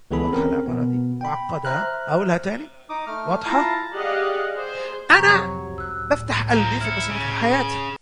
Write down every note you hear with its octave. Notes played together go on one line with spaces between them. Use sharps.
C#2 E3 B3 G#4 A4 B5
C4 C#4 A#4
B2 B3
G5 B5
C5 E5 A#5 F6 F#6
D#4 D6 D#6
A3 F6
E4 F4 F5 A5 A#5
G4 G#4 D5 D#5 F5 F#5
G#4 C5
F1 C3 F#3 A#5 C#6
C#2 A2 E6 F#6
A#2 F3 A#5
E4 F6 C#7
C#3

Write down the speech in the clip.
واضحة العبارة دي؟ معقدة؟ أقولها تاني؟ واضحة؟ أنا بفتح قلبي في المسيح يدخل حياتي.